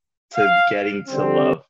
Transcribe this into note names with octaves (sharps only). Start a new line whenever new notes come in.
F5
D3 G3 C4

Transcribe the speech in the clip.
to getting to love.